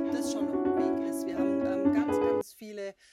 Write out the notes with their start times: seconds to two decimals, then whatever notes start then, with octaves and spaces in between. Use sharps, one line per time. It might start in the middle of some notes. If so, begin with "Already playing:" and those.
Already playing: C#4 E4
0.08 D4
0.24 C#4
0.40 D4
0.53 D4 F#4
0.65 D4 F#4
0.77 C#4 E4
1.36 C#4 E4
1.61 C#4
1.85 D4
1.96 D4
2.08 G#4 B4
2.21 G#4 B4